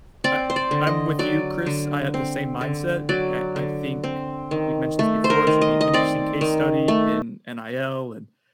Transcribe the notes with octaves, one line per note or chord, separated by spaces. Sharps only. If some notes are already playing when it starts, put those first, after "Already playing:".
C4 D5
C5
D5
D3
D#5
F#3 D5
D3
C4
D3
F#3 D5
D3
C4
D#3
A3
C5
A#4
D#3
D#5
D#5
C4 D5
D#3
A3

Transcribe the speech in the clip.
I, I'm with you, Chris. I had the same mindset. I, I think we've mentioned this before. This will be an interesting case study in NIL and